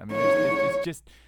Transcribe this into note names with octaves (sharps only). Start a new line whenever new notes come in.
C#5